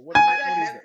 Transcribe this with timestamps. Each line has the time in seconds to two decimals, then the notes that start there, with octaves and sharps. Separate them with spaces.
0.15 G#5